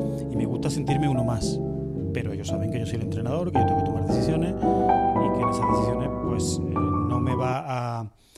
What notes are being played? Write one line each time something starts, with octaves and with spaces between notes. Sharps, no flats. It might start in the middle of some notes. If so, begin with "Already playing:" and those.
Already playing: C#2 C#3 E3 A3 C#4 C#5
C#2 C#3 E3 A3 C#4
C#2 C#3 E3 A3 C#4 G5
E5
C#2 C#3 E3 A3 C#4 G4
G1 F#2 E3
G1 F#2 E3 E5
G1 F#2 E3
G1 F#2 E3 G5
B1 A2 G3 B3 E4
B1 A2 G3 B3 E4 F#5
F#5
G5
B1 A2 G3 B3 E4 B5
C#6
B5
B1 A2 G3 B3 E4 C#6
F#1 E2 D3 F#3 B3
F#1 E2 D3 F#3 B3 D6
C#6
C#6
D3 F#3 B3 B5